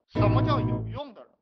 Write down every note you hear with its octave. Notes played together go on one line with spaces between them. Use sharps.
A1 B2 A3 D#4